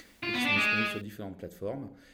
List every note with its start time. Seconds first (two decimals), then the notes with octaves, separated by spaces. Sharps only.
0.23 F4
0.34 B3
0.45 D4
0.56 G#3